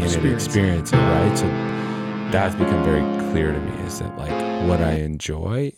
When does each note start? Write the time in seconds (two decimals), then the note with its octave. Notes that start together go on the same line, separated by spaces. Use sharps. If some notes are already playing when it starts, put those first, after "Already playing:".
Already playing: A#2 D3 F3 A3 D4
0.92 G#2 C3 E3 A3
2.60 F3 G#3 C#4 F4
4.29 A2 C4 F4 G#4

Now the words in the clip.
it, experience experience it, Yeah. right? So that's become very clear to me is that like what I enjoy